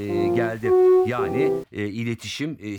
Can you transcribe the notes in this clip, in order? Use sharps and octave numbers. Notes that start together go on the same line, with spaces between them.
A#2 F3 F4
F#4
E2 C3 E3 G4